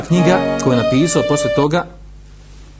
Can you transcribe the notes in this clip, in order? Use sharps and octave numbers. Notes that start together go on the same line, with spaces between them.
C#3 F#3 A#3 C#4 D#5
D#5
D5